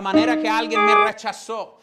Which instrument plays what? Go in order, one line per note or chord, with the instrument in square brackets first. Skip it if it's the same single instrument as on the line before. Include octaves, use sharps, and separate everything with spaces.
[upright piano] D#4
[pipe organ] G#4 D6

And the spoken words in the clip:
manera que alguien me rechazó,